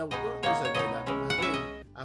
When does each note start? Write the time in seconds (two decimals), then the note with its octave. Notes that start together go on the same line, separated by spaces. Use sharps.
0.11 B2 G#3 D#4 D#5
0.43 B2 A#3 D#4 C#5
0.65 C#5
0.74 B2 F#3 B3 D#4 D#5
1.06 E3 G#3 C#4
1.30 F#5
1.38 E3 G#3 C#4 E5
1.54 D#5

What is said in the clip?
autor nos anhela más bien a